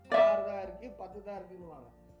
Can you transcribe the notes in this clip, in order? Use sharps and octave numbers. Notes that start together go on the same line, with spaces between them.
D5 E5